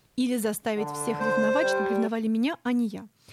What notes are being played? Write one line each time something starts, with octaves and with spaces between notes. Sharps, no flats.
D3
C5
G3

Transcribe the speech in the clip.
или заставить всех ревновать, чтобы ревновали меня, а не я.